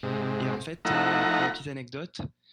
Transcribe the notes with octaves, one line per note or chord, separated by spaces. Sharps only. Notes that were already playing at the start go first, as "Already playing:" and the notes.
G#2 C3
F3 A3 D#4 E4 F#5 A#5